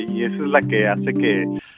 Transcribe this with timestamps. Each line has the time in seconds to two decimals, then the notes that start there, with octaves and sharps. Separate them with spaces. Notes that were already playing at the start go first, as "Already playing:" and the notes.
Already playing: F4
0.08 G3
0.26 G3
0.44 D4
0.62 C3
0.79 G3
0.97 G3
1.16 D4
1.33 F4